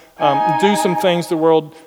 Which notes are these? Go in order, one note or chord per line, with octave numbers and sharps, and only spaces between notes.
D#4 G#5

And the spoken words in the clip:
um, do some things the world